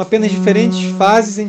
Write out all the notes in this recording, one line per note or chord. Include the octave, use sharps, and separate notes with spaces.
F#3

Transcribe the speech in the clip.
apenas diferentes fases em